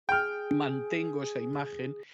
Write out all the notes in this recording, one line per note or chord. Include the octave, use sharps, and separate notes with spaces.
G#4 G5 F6